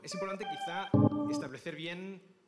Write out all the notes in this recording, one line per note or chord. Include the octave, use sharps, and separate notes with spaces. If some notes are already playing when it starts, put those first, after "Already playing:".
D5
G5
G#2 B2 D3 G#3 C4 D4
D4